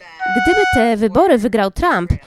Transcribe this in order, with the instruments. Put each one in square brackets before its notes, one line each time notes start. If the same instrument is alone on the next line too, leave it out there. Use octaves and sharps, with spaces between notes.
[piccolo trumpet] F#5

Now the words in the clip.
Gdyby te wybory wygrał Trump,